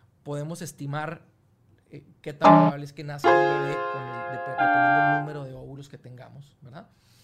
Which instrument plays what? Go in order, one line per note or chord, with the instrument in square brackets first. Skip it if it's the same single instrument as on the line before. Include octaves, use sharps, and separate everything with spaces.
[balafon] E3 G3 D4 [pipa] G#3 A4 D5
[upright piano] F4 G#4 C5
[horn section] D4 F5 G5